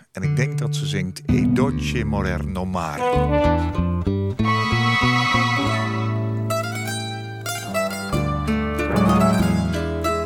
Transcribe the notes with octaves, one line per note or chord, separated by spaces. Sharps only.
D3
D#1 C2 B3
D2
B3
D4
F#5 B5 C#6 D#6 E6 B6
G2
C#2 A2 F#3 G#3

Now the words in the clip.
En ik denk dat ze zingt: E dolce morer no mar.